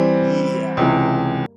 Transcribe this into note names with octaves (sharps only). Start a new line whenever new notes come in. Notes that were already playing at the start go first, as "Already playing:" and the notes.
Already playing: E3 G3 C4
C#2 C3 E3